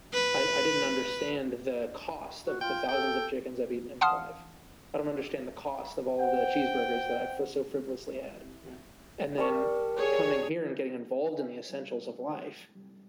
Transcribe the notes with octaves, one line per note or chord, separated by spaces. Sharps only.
B4
F#4
F4 G5
A4 G5
F5 F#5 A5 C6 D#6 F6
C5 F#5 G5
G3 A#4 A5 C#6
G#4 C#5